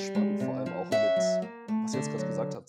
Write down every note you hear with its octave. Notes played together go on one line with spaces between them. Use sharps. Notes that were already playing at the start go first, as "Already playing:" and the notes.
Already playing: G3
G#3
C3
F3
C#4 E5 F#5
F#3
A#3
A3
D3
F#3